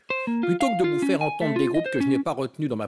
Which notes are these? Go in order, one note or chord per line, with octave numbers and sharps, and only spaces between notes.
C5
A#3
F4
F5
F4
C#4
G#5
A3
F4
D#5
C5
C#4